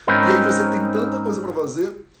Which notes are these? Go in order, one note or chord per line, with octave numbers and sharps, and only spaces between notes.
G#2 C4 C#4 D#4 A#4 B4